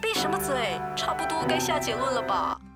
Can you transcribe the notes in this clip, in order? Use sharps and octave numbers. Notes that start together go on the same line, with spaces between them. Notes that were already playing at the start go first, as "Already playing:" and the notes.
Already playing: A5
D2 D3 G3
E5
F#5
G5
A5
E2 C3 F#3 B3 B5
G5
A5
E5
D5
B4
C5
D5